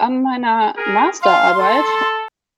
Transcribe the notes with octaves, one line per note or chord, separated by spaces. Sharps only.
G#4 A#4
F5 C6
A4